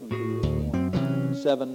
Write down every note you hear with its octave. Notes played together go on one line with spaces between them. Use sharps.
A2 F#4 G#4
D2
F#2 C4
C3 E3 F#3 C#4